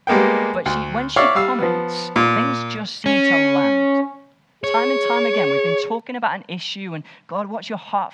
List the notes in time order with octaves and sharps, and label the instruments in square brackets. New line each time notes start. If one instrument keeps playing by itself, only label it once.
[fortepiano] G3 G#3 A#3 B3 G5
D2
C#5 D5 E5 F5 C#6
G3 F5 E6
F3 B3
A#2
[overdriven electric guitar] C#4
[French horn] G#4 [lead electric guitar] C#5